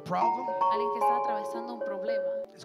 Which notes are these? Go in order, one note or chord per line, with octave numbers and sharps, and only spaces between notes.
F4 F#5 A#5
C#5
A#5 C#6
G#4
C#5 G#5 C6
C#5
F4
C#5
C#5